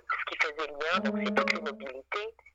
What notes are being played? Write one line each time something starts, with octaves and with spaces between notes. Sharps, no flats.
G#3 A3
C#5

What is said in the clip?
ce qui faisait le lien, donc c'est toutes les mobilités,